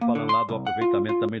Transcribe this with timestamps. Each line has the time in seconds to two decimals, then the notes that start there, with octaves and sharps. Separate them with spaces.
0.01 A#3
0.15 D3
0.29 C6
0.49 C2
0.67 F#5
0.81 F4
1.09 F4